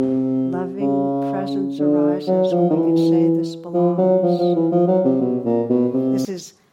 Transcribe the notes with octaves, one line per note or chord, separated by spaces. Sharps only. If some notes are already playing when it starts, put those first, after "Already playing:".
Already playing: C3
C#3
D3
F#3
F3
D#3
E3
F3
F#3
F3
F3
E3
F3
F#3
C3
B2
A#2
B2
C3